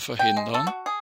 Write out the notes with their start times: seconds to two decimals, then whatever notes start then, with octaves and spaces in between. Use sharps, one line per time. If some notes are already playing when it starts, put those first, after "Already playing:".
0.19 G5
0.37 G#3
0.54 A4
0.67 F#4
0.86 G#4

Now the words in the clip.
verhindern,